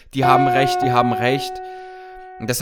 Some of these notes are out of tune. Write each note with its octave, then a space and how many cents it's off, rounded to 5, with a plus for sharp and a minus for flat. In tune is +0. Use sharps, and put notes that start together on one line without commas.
F#4 -40
F#4 +5